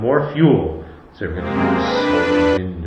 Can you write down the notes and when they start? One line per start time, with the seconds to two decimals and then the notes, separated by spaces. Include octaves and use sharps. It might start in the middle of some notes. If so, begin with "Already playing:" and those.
1.33 C3 G#3 A#3 C4
1.76 D4 B4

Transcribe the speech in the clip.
more fuel. So we're going to use solar, wind,